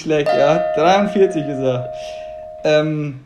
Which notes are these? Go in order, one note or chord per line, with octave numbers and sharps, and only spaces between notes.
D#5 F5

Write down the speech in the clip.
schlecht, ja. 43 ist er. Ähm,